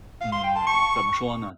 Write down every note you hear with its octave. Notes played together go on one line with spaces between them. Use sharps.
F5
C6
G5
A5
C#6